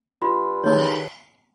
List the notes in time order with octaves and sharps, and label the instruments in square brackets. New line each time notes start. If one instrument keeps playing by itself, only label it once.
[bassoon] G2 [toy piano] F4 [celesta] B5 C6
[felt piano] D#3 G#4 [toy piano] C#5 D#5